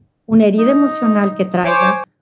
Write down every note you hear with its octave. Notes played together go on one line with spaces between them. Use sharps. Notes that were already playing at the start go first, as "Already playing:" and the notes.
D#4
C5 C#5 G#5 D6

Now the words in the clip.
una herida emocional que traiga